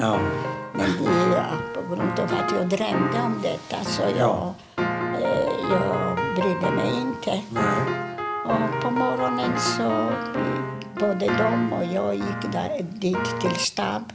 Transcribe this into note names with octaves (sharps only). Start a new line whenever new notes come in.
C3 D#3 G#3 A#4
C5
A#4
A#2 F3 G#3 G#4
A#4
A#2 F3 G#3
F4
G#4
F4
C3 F3 G#3 D#4
A#2 F3 G#3
A#2 F3 G#3 F4
F4
A#4
C5
G#4
C3 G#3 A#4
G#4
A#4
C5
C3 D#3 G#3 A#4
C3 F3 G#3 G#4
F4
G#4
C3 D#3 G#3 C5
A#4
A#4
G#4
A#2 F3 G#3 F4
G#4
F4
D#4
C4
A#3
C3 G#3 C4
F4
A#2 F3 G#3 F4
A#2
G#3
A#2 G#3 A#4
C5